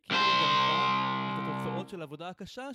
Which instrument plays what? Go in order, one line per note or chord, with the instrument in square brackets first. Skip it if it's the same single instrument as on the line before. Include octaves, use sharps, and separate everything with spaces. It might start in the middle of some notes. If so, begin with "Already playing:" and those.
[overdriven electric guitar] C2 C5